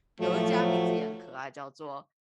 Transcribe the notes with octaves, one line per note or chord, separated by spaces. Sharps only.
A2 F3 F#3 A3